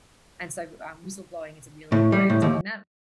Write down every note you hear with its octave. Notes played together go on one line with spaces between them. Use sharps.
A2
G3
A2
D#2